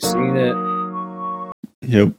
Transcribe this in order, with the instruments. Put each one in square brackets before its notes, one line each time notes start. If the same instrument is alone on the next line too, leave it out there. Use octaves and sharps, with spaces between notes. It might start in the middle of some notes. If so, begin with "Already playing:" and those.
[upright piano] D#3 F#3 A#3 [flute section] C#6
[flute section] D#6
C#6